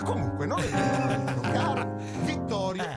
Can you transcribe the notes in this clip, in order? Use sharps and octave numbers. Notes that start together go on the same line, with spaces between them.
G2 G3 C#4
C3 G3 C#4 G4
G#2 G3 C4 F4
F2 C3 G3 A#3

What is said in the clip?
Ecco. Comunque, non è vero, non è vero. Caro Vittorio, Eh.